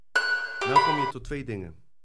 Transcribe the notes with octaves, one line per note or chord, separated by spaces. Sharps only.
F#6
G4
B5